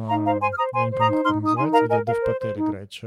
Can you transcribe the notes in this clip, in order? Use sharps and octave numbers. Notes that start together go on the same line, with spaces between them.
D#4 F5 A#5
C5 F5 A#5
C5 G#5 C6
F6
C5 A#5 D#6
C5 G#5 C6
C5
A#5 D#6
D#4
D#4 C6 F6
D#4 D#6
D#4 G#5 C6
A#4 F5 A#5
A#4 D#5 G#5
A#4 F5
C5
C5
D#4